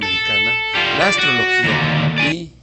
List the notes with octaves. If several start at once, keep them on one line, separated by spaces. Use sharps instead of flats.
A4
G3 F4
D5
F#4
D#2 D3
D5 G#5